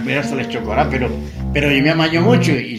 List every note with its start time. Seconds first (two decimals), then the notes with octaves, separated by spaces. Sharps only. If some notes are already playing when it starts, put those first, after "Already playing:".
0.22 A#3
0.61 D2
1.33 C2
1.72 D#3
2.13 B2 F3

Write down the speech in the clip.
vez hasta les chocará, pero, pero yo me amaño mucho y